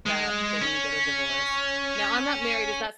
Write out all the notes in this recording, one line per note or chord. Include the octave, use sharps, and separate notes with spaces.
G#3
C#4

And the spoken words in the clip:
that they're going to get a divorce. Now, I'm not married. Is that